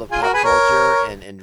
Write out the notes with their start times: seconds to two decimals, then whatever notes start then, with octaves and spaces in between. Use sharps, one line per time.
0.11 F4 G#4
0.22 F#4 A#4
0.34 G#4 B4
0.44 A#4 C#5